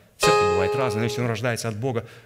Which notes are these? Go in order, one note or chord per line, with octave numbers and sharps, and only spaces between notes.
G#4 C5 D#5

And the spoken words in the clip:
Церковь бывает разная, но если он рождается от Бога,